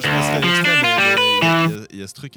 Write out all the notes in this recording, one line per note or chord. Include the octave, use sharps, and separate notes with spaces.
D2
F3
D4
F4
G3
B4
E3